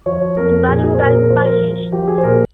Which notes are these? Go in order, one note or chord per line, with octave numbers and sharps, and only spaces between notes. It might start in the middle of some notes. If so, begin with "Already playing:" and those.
F3 C#5
F2 A#4
A#2 G#4
G#4
C5
A#2 A#4
A#4
F3 C5
A#4
F3
F3 G4
G#4
C5
A#2 A#4